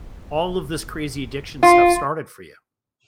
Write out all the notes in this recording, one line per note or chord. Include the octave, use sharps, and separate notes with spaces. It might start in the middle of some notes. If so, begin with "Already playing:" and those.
F4